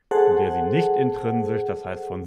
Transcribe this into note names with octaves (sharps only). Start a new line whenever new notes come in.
G#4 A4 C5 F#5 A5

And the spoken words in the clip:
in der sie nicht intrinsisch, das heißt von